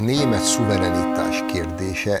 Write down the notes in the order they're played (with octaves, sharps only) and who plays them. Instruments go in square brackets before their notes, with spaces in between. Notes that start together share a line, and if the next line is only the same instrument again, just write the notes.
[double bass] C4 D#4